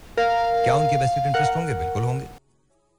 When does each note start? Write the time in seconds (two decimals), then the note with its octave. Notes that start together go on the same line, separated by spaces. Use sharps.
0.17 A#4 F5
1.34 A#4 F#5